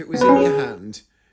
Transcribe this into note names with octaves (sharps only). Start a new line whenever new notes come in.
B3
B4
C#4
G#4